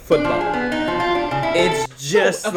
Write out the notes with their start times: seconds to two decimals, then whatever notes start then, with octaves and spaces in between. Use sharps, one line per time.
0.12 D4
0.24 F3
0.41 G#4
0.53 B3
0.72 D#4
0.88 F3
1.00 F4
1.15 D4
1.31 C#3
1.43 E4
1.58 A4
1.71 A4